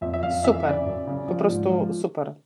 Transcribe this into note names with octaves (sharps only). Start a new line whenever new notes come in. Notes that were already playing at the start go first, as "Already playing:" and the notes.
F2 E5
E5
F2 F5
E3 E5
C#3 D5
F#2
C#3
F3
G#2
F3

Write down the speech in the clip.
super, po prostu super.